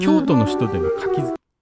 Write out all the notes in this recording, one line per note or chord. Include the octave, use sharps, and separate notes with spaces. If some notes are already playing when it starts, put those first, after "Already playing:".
C#4
D4
F#4
G4
A#4
G4
F#4
E4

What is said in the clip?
京都の人でも書き、書